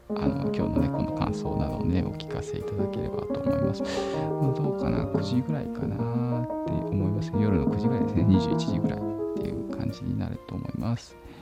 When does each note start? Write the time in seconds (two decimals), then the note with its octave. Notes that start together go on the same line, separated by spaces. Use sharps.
0.09 G#3
0.26 C#3
0.43 G#3
0.60 D#4
0.76 C#3
0.94 D#4
1.11 D#3
1.27 G#3
1.45 D#3
1.61 D#4
1.78 G#3
1.95 D#3
2.11 D#3
2.28 G#4
2.45 G#4
2.62 G#4
2.79 G3
2.96 G3
3.12 G#4
3.30 C#4
3.46 C#4
3.62 G3
3.80 C#4
3.97 G4
4.13 D#3
4.30 G4
4.48 G4
4.64 G3
4.81 C#4
4.97 G2
5.14 G2
5.32 A#3
5.48 A#3
5.65 A#3
5.82 G2
5.99 A#3
6.15 A#3
6.32 D#4
6.50 D#4
6.66 E3
6.83 G#4
7.00 E3
7.16 E3
7.33 A#3
7.51 G#4
7.67 G#2
7.84 A#3
8.01 G#2
8.17 E3
8.34 A#3
8.51 E3
8.68 G#2
8.84 G#2
9.01 E4
9.18 G#4
9.36 G3
9.52 E4
9.69 C#4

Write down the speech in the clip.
あの今日のね、この感想などをね、お聞かせいただければと思います。どうかな、9時ぐらいかなって思いますね。夜の9時ぐらいですね、21時ぐらいっ ていう感じになると思います。